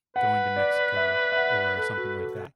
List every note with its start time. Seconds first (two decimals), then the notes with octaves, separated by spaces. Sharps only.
0.16 B4 F#5
0.56 D5
0.96 E5
1.32 E5
1.37 F#5
1.77 A4
1.97 F#4
2.18 A4